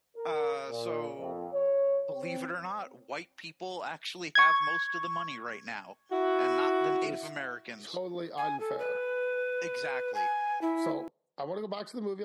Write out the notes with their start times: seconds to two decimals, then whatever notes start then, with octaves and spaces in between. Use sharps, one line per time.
0.16 A#4
0.69 A#2
1.18 F2
1.53 C#5
2.14 C4
4.35 C#6 G#6
6.11 E4 F#4
8.38 G#5
8.60 A4
8.79 B4
10.15 G#5
10.62 E4